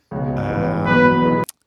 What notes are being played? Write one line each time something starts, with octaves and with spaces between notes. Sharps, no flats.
C#2 B2 G#3
A1 A2 E3 B3
E1 E2 B2 F#3 B4
B2 G#3 B3 E4